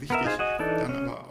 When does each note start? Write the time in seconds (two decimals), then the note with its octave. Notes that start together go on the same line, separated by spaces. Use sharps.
0.10 B3 A#4 E5
0.25 D#4 F4 G#4 C5
0.39 F#4 G#4 D#5
0.59 E3 D4 D#4 A4 D5
0.89 C#4